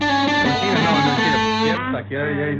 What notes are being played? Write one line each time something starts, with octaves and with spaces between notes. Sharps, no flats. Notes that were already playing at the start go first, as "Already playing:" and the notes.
D4
C#4
D4
B3
A3
G#3
C#4
B3
A3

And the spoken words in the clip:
En China, no, no en China, porque aquí, Ah, aquí ya, ya hay ah.